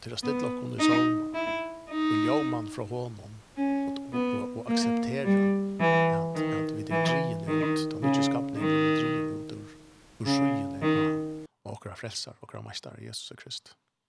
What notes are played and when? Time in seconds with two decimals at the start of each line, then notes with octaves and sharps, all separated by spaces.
0.23 B3
0.79 D#4
1.35 E4
1.91 D#4
3.57 C#4
4.13 B3
4.68 A#3
5.24 G3
5.80 E3
6.35 D#3
6.91 E3
7.47 D#3
8.02 C#3
8.58 D#3
10.26 C#3
10.82 D#3